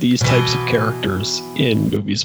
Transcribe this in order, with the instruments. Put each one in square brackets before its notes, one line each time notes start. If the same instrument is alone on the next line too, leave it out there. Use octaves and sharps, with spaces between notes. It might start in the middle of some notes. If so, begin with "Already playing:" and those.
[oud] B2 E3